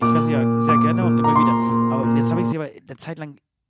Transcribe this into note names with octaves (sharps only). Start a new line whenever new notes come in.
A#2 D6
A#2
A#2 D6
A#2
A#5
A#2 C6
A#2
A#2
A#2